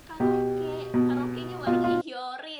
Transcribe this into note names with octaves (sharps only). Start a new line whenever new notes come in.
B2 G4
B2
B2 F4
F4